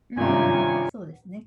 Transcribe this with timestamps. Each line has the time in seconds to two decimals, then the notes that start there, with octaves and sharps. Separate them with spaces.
0.18 G#1 G2 C3 C#4 F4 G#5 A#5